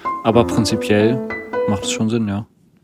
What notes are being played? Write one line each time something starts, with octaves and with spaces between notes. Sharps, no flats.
C6
F2
D4
B3
A3
B6
B4
B3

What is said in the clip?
Aber prinzipiell macht es schon Sinn, ja.